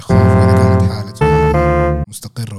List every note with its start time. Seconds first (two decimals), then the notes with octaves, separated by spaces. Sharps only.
0.10 F#2 A2 C3 F3
1.21 D2 D#3 A4
1.54 F3